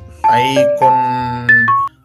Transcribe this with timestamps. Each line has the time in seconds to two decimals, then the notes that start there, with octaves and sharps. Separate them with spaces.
0.24 A5
0.56 D5
0.82 A5
1.49 A6
1.68 C#6